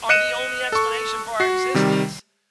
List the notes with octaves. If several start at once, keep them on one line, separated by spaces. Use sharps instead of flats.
D#5 F#6 C#7 D#7 E7
A4 C#6
F#4 C7
C3 D#3 G3